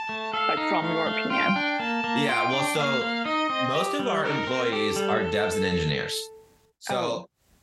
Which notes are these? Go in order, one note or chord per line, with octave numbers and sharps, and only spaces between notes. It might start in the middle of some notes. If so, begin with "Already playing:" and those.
Already playing: A5
A3
A4 F5
D#4
A3 F5
A3
F4 G5
D4
A#3 A5
A#3
F4 G5
D4
A#3 F5
A#3
D#4 D#5
C4
G4
G3
D#4 A#4
C4
G4 A4
G3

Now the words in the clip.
like from your opinion. Yeah, well, so most of our employees are devs and engineers. So oh.